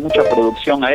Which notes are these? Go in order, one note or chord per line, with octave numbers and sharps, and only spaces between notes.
D#5
A4
C5
D#5
A5